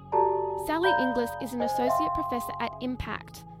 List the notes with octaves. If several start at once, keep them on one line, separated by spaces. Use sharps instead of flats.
F#4 G4 A4 D5 A5 A#5
D5 F5 A#5 B5 G6 G7
C5 D#5 G#5
E5 F5 G5 C6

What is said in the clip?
Sally Inglis is an associate professor at IMPACCT,